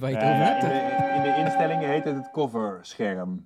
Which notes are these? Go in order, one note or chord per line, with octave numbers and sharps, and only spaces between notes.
C#4 G5